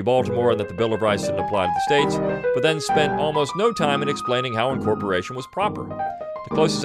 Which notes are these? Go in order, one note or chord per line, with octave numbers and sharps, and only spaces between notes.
G1 G2 F3 C5
G#4
B4
B4
G#4
C5
C5
C5
F2 C3 D#3 G3 C5
D5
G#5
B5
G#5
G5
G#5
C2 C3 D#3 G3 B5
D#5
D5
C5
B4
G#4
B1 B2 G3 G5
G#5
B5
D6
D#6
G#2 F3 C4
D#6
D#6
D#6
G1 F2 D#3 G#3 C4 F6
D#6
D#6
D#6
C6
G1 F2 D#3 D6
C6
D#5
G5
F5
D#5
C6
D#2 D#3 G#3 D4 D6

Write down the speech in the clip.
Baltimore and that the Bill of Rights didn't apply to the states, but then spent almost no time in explaining how incorporation was proper. The closest